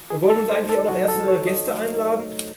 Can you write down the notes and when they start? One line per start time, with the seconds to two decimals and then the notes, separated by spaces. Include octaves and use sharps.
0.10 D#4 G#4
0.30 A4
0.37 A3
0.49 C5
0.62 D#4
0.69 A4
0.88 F#3 F#4
1.08 A4
1.15 F#3
1.28 C#5
1.41 D#4
1.47 D#5
1.67 A3
1.93 D#4
2.20 A3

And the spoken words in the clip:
Wir wollten uns eigentlich auch noch erste Gäste einladen,